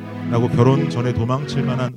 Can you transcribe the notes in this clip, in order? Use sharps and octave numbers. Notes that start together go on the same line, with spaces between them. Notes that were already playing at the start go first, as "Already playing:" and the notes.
Already playing: G#2 E3 B3
E4 G#4
F#2 C#3 F#3 A#3 F#4 A#4